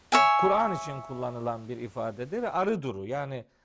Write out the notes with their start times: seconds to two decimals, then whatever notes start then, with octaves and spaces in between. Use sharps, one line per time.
0.12 C#5 E5 G#5